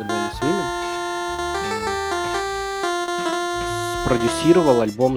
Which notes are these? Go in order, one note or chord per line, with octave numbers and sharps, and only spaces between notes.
F4
F4
F4
G4
A4
A4
G4
F4
G4
F4
F4
E4
F4
F4
E4